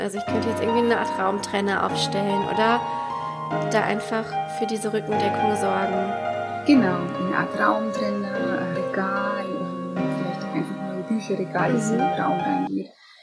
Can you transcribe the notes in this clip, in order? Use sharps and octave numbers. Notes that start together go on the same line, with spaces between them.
F5
G2 F3 C4 D#4 D#5
A#5
D#3 A#3 C#4 G#5
A#5
G#5
A#5
C#6
C6
D#3 G#3 D#4 F5
G5
G#2 F3 A#3 C#4 G#5
G5
F5
F5
D#5
F5
D#5
C#3 G#3 C4 D#4 C#5
C#5
C#5
C5
C3 F3 A#3 C#5
C5
C#5
D#3 G3 C4 D#4
D#3 G#3 D#4 D#5
G5
G#5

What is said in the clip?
Also ich könnte jetzt irgendwie eine Art Raumtrenner aufstellen oder da einfach für diese Rückendeckung sorgen. Genau, eine Art Raumtrenner, ein Regal, ähm, vielleicht auch einfach nur ein Bücherregal, das mhm. in den Raum reingeht.